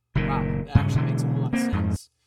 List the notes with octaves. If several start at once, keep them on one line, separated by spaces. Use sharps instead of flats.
F#1 A#2 D#3
G2 C#3 C#4
B2 D3 E3 G#3
A#3 C4
F2 G#2